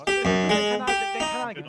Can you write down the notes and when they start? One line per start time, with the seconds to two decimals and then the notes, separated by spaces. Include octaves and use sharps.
0.07 G4
0.25 F#2
0.49 G#3
0.88 G4
1.20 D#4